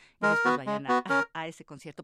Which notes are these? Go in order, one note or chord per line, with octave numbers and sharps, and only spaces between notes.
G#3 A#4
B3 F#4
G#3
B3 F#4
C#4 A#4